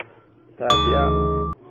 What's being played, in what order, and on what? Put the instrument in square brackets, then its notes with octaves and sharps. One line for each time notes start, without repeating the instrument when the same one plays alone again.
[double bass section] D2 E3 [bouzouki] C#3 D#4 [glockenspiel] D6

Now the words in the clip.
taasi'a